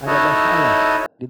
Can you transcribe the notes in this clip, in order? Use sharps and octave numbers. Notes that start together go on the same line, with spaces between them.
D#4 E4 F#4 A4 C#5 D#5